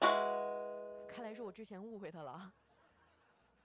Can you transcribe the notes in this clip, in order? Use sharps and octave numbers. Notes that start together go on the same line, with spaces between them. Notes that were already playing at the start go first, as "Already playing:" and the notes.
G#3 E4 F#4 B4 F5